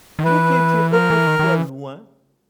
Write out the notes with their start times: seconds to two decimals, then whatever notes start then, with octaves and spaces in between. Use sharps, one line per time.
0.19 D#3
0.24 E3 B4
0.92 F3 A#4
1.10 E3
1.27 D#3
1.39 D#3
1.44 E3